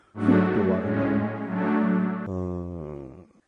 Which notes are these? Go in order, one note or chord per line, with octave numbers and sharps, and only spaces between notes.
G#2 F#3 A3 D4 F#4
A2 G#3 C#4
F#3 A3 D4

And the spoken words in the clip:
ふって終わるんだよな。うーん。